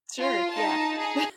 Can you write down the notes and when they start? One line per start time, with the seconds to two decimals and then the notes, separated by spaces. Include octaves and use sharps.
0.20 F4
0.51 D#4 A5
0.98 G#4